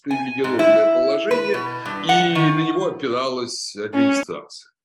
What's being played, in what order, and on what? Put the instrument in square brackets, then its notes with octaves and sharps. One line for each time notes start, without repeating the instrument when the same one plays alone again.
[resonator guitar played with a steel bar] G#5
G#2
E4
B4
B2
G2
F#5
D#3
[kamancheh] C#4